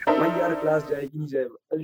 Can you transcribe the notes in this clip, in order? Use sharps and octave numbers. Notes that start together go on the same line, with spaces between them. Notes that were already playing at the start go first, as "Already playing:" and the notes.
D4 D#4 A4 A#4 C5 E5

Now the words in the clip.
भाई यार क्लास जाए कि नहीं जाए